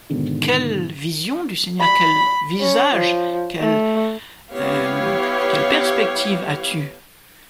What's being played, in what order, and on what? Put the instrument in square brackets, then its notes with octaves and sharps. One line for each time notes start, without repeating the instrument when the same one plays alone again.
[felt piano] G#2 B2 D3 D#3
[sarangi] B5
C#4
F3
A3
[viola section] B3 E4 G4 C#5 F5